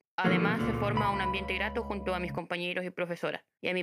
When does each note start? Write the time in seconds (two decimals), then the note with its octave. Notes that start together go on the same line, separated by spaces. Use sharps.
0.24 B2 D3 D#3 F3 A3 A#3
0.59 C#2 A#2 D3
0.94 C#2 B5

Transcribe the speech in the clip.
Además, se forma un ambiente grato junto a mis compañeros y profesoras, y a mi